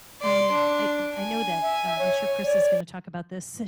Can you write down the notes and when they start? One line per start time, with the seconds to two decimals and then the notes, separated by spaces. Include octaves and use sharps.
0.21 D5 C6
0.52 D4
1.16 G#5
1.61 E5
1.99 C#5
2.44 C#5 D5